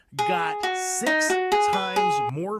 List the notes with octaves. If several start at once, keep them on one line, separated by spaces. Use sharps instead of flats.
G#4
F#4
D#4
F#4
G#4
B4
G#4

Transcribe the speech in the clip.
got six times more